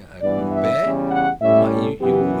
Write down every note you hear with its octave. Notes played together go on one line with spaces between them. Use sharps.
G2 E3 B3 D5
E5
E2 C#3 G3 C#4
F#5
A2 G3 C#4 E5
A4
F#2 E3 B3 G4